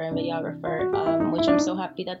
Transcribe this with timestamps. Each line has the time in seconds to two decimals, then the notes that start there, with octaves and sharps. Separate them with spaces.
0.11 C3 E3 D4
0.65 F4
0.79 F#4
0.93 G4
1.06 E4
1.20 D#4
1.38 E4
1.48 D4
1.57 D#4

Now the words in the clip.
and videographer, um, which I'm so happy that